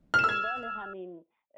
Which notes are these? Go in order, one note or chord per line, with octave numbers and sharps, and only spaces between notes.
E6 F6 G#6 E7